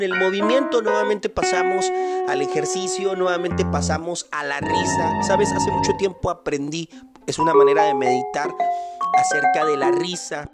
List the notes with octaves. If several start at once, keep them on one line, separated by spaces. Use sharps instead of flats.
F6 F#6 A#6 C#7 D7
D#4 E4 C6
B4 C5 A#5
F#4
F2
G#1 F#2 A5 A#5
B5
G#4
G#5
F#5
F#4
F5
C#6
F#5
C#5
F#5
D#6
F4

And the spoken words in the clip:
el movimiento, nuevamente pasamos al ejercicio, nuevamente pasamos a la risa. Sabes, hace mucho tiempo aprendí, es una manera de meditar acerca de la risa,